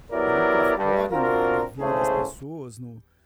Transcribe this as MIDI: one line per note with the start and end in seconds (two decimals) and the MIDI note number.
0.11 0.76 54
0.11 0.76 59
0.11 0.76 64
0.11 0.76 67
0.11 0.76 70
0.11 0.76 74
0.76 1.03 43
1.11 1.63 60
1.11 1.63 62
1.11 1.63 65
1.11 1.63 66
1.11 1.63 70
1.79 2.25 40
1.79 2.25 44
1.79 2.25 49
1.79 2.25 57
1.79 2.25 68
1.79 2.25 72